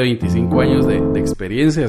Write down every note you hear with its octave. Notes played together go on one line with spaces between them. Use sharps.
F2
D#3 A3 C4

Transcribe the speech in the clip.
25 años de, de, experiencia,